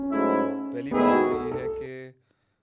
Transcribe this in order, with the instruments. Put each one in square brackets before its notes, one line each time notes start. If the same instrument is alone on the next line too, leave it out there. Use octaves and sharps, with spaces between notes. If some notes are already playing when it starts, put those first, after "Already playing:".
Already playing: [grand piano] C#4
[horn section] G#2 F#3 A3 E4
[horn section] G#2 D#3 A3 E4 G#4 [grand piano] B3
[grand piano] F#4
A4
A4